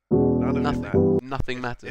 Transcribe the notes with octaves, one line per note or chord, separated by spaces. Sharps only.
E2 B2 G#3 C#4 F#4
G2 E3 G3 B3